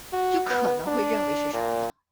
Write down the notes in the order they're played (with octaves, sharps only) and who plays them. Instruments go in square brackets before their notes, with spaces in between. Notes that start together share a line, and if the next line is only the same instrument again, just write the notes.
[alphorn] F#4
B3
D4
A#2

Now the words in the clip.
就可能会认为是什么呢？